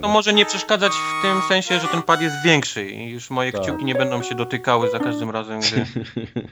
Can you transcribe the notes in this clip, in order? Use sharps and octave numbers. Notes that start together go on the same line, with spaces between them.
D#4 G#4 A4
D#3 C#6 D#6
F4 A#4
D4 F#4 G4
F#5
D#4
C#5
F#4
B4
D4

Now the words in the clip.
to no. może nie przeszkadzać w tym sensie, że ten pad jest większy i już moje tak. kciuki nie będą się dotykały za każdym razem, gdy...